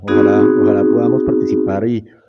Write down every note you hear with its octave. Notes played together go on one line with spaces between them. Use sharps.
B3 C4 D#4 F#4 G#4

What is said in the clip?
Ojalá, ojalá podamos participar y,